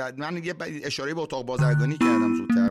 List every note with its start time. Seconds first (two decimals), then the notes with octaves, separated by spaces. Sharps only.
1.59 D3 F#6
2.01 B3 E4 B5 C#6 E6 D#7
2.50 A#3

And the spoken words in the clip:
من یه اشاره به اتاق بازرگانی کردم زودتر.